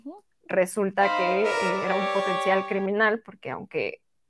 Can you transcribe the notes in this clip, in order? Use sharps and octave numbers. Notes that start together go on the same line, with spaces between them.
D#4 C5 F5 B5
A#4 B4 D5 E5
G4 C#5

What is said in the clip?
Resulta que eh, era un potencial criminal, porque aunque